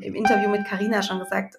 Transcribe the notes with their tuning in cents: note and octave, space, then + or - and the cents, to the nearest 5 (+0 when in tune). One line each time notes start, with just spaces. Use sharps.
G5 +0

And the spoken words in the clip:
im Interview mit Carina schon gesagt.